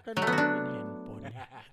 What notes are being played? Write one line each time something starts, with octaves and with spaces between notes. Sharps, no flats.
F#3
A3
B3
F#4
D4